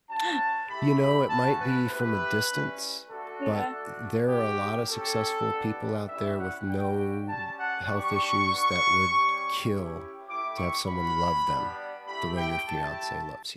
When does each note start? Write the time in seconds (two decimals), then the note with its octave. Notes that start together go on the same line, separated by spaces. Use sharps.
0.10 C#4 F#4 A5
0.69 A3 E4 G4 B5
1.30 A3 C#4 F#4 A5
1.60 B4
1.89 A3 E4 G4 B4
2.49 G3 C#4 E4
3.09 A3 D4 F#4 A4
3.69 A3 D4 F#4
4.29 C#4 F#4 G4
4.89 C#4 G4 A4
5.49 B3 D4 G4
6.08 G3 C#4 E4 G4 E5
6.39 F#5
6.68 G3 C#4 F#4 G5
7.29 G3 C#4 G4 A5
7.58 F#5
7.89 G3 D4 G4 C#6
8.48 G3 B3 D4
9.08 G3 C#4 G4
9.69 C#4 E4 G4
10.27 A3 E4 G4 D6
10.58 C#6
10.88 C#4 F#4 B5
11.47 G3 B3 D4
12.07 A3 E4 G4 B5
12.37 G5
12.68 A3 E4 G4 A5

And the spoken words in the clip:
you know it might be from a distance yeah. but there are a lot of successful people out there with no health issues that would kill to have someone love them the way your fiance loves